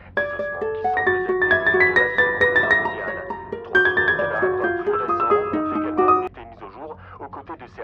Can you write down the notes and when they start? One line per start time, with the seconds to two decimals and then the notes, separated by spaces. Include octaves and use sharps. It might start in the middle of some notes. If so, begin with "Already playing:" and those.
0.17 D5 G#6
0.39 D5
0.61 A4
0.84 F#5
0.97 A#6
1.06 F#4 A6
1.29 F#4
1.42 A6
1.51 E5 G#6
1.67 A6
1.74 F#4
1.80 B6
1.96 B4 A#6
2.18 B4 A6
2.41 B4 A#6
2.56 A6
2.63 E5
2.71 A#6
2.85 A#5
3.08 C#5
3.30 A#5
3.52 A#4
3.74 F#4 G6
3.85 G#6
3.97 A#4 A6
4.08 G#6
4.19 D5
4.42 F#4
4.64 F4 G6
4.86 G#4
4.93 E6
5.08 F4 D#6
5.20 E6
5.30 G#4 D#6
5.53 D#4
5.75 D#4
5.97 F#4 D6
6.08 D#6